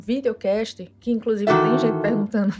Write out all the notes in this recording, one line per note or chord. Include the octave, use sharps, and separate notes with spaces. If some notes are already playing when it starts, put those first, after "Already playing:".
D#3 E3 F#4 A4 E5